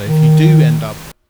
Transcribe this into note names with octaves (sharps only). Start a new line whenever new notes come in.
D#3